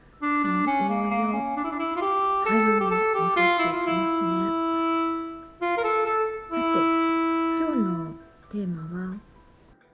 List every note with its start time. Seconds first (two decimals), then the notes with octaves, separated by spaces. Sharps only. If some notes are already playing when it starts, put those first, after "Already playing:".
0.22 D4
0.44 D4
0.67 C#4
0.89 A#3
1.11 A#3
1.33 C#4
1.57 D4
1.64 E4
1.71 D4
1.79 E4
1.96 F4
2.02 G4
2.46 A4
2.80 G4
2.91 A4
3.14 G4
3.36 F4
3.59 E4
3.72 F4
3.86 E4
5.62 F4
5.77 A#4
5.84 A4
6.06 A4
6.51 E4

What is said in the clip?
もういよいよ春に向かっていきますね。さて今日のテーマは、